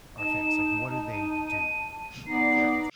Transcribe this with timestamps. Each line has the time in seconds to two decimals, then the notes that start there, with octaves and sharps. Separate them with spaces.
0.18 D#4 A5 E7
1.13 D#7
2.26 B3 D#4 D5 A#5 C7